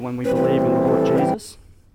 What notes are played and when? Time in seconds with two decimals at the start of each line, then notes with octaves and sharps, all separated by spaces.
0.25 A2 E3 G3 C4 B4
0.36 B4
0.45 A4
0.56 G4
0.66 F#4
0.77 G4
0.88 A4
1.18 G5